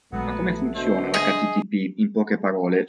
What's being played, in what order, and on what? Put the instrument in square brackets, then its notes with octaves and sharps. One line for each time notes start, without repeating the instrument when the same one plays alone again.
[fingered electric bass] A#1 G#3 [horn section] F#3 B3 [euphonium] A3
[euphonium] B2 [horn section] D3 A3 C5
[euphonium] D4 [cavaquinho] G#4 D#5